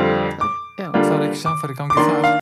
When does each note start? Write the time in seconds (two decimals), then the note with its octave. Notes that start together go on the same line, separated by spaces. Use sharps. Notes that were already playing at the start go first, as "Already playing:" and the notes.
Already playing: F2 D3 G3 C4 F4
0.41 D6
0.94 D3 G3 A#3 D4 F4
1.46 D6
1.90 D6
1.97 D#3 A#3 D4 C6
2.24 F5